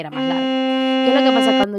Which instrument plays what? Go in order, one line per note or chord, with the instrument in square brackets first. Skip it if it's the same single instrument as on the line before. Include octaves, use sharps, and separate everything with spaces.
[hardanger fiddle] C4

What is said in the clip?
era más largo. ¿Qué es lo que pasa cuando